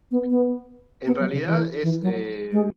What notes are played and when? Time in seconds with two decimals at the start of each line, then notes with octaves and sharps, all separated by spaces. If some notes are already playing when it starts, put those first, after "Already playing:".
0.11 B3
0.30 B3
1.06 B3
1.20 F#3
1.32 C#3
1.46 E3
1.83 E3
2.02 F#3
2.52 G#3